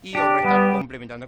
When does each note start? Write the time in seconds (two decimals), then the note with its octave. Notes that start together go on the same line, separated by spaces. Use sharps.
0.15 D4 G4
0.44 G3 B3